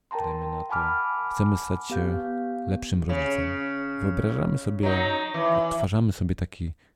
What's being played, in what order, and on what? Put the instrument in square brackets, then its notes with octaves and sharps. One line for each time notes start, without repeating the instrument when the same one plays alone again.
[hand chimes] A#4 G5 A5 A#5 C6
F#5 G#5 A5 B5 D6 F6
B3 G4 F5 G6
[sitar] C#3
F#3 D#4
E3